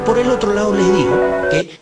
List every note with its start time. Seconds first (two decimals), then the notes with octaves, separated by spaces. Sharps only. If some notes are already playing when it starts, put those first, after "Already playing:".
Already playing: D3 G3 B3
0.28 B4
0.69 F#3 C#4 F#4 B4
1.11 D5
1.22 E5
1.32 E5
1.43 C#5